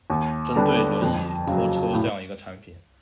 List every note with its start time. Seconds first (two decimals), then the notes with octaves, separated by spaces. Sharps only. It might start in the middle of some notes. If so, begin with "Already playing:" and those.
0.10 D#2
0.56 D3 G3 B3 D4
1.02 F2
1.47 C#3 F#3
1.93 A2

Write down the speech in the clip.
针对轮椅拖车这样一个产品，